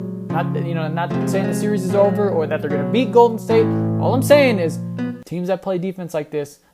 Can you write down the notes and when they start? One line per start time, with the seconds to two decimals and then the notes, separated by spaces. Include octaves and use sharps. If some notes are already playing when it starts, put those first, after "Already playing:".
Already playing: A#2 F#3 G#3
0.30 C#3 F3
1.10 C3 F3 A3
1.21 G#3
1.33 G3
1.44 G#3
1.89 A#2 G#3
1.94 F#3 A3
2.04 G#3
2.70 B2 F#3
3.50 A2 E3 A3
4.30 A#2 F3
4.99 B3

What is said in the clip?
Not you know, not saying the series is over or that they're going to beat Golden State. All I'm saying is teams that play defense like this,